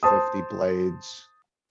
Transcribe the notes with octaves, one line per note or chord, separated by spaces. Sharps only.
C5 A5 D#6